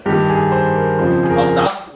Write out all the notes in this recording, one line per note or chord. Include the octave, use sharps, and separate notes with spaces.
G2 D#3 G4
G#4
C5
A#4
F2 C#3 F3 C5
G#4
A#4